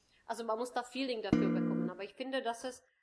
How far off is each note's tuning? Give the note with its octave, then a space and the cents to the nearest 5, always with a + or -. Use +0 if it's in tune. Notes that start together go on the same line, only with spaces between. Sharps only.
F3 -45 A#3 +10 D4 +15